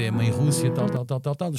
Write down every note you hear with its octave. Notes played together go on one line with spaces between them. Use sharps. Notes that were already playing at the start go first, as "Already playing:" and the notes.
Already playing: F#3
B2
E3
G#3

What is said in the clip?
é a mãe Rússia, tal, tal, tal, tal, tal.